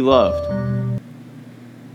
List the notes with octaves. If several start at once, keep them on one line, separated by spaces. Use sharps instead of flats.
E2 D5
B2 G3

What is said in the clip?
loved.